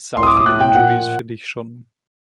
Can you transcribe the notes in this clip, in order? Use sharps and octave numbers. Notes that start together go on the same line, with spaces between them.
A2 C6
D#6
D6
D#6
A2 F#6
G5
A#2 F#5